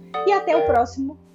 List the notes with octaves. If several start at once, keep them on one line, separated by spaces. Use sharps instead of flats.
A4 D5 F#5 D#6
A#4 D5 G5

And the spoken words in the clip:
E até o próximo